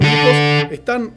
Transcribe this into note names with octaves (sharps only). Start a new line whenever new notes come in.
D3 A4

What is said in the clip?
grupos están